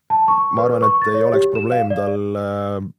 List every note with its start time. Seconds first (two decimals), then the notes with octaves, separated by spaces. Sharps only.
0.10 A5
0.28 C#6
0.58 B4
0.82 C#6
1.02 A6
1.14 C#5
1.33 G4
1.55 E7
1.71 F5
1.90 D5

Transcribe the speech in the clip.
ma arvan, et ei oleks probleem tal äh,